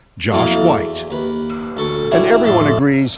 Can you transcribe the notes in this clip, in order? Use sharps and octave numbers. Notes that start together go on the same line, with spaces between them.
B1 F2 A#3 E4 A4
E2
D#2 B4
D2 A4 C#6
E3 C4 D4 E4 F#4
F2 A2 A4 E5 A5 C6